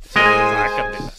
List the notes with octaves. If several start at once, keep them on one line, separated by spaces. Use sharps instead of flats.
G#3 A#4 C5 D#5 G#5